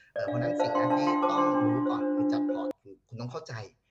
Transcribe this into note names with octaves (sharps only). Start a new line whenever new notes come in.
D5
D4 F5
F4 D5
C5 F5 A5
D4 G5 C6
D4 F5 A5
F4 G5 C6
C5 A5 D6
D4 G5 C6
D4
F4
C5
D4
D4
F4
C5